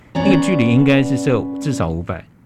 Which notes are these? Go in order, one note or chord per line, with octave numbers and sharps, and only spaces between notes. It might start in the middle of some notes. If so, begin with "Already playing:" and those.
B3 C#4 D5 A#5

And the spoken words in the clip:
那个距离应该是设至少五百，